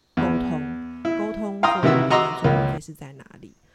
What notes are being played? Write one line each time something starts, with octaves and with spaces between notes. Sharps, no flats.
E2
E4
F5 G5 A#5 C6 D#6
C3 D#3 E3 E4 F#4 E6
F#4 D#5 A#5 C6 D6 E6
C#2 A#3